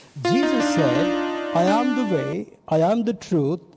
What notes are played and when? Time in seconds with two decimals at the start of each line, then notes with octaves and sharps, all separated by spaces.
0.25 F4
0.43 D#4
0.60 D4
0.78 D#4
0.95 D4
1.67 D4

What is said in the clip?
Jesus said I am the way I am the truth